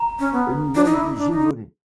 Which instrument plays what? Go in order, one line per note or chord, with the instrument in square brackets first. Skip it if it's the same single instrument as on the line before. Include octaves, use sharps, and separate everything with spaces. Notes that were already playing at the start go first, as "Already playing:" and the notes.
Already playing: [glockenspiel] A#5
[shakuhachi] C#4
B3
D4
D#4
E4
D4
D#4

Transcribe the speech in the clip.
et lui-même dit j'ai volé,